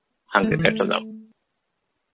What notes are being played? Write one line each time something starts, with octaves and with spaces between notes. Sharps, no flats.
A3
D#3
E3
A3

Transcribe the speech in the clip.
அங்க கஷ்டம் தான்